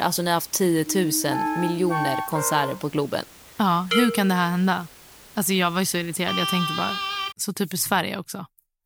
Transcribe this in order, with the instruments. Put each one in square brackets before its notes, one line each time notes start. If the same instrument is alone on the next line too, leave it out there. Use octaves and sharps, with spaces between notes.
[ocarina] D#4
[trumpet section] A4 G#5 A5
G5 A5 C#6
D4 A#4 C5
[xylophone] A#4 E6 F6 C7 D7 F#7
[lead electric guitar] G4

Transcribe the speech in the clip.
Alltså ni har haft 10 000 miljoner konserter på Globen. Ja, hur kan det här hända? Alltså jag var så irriterad. Jag tänkte bara, så typiskt Sverige också.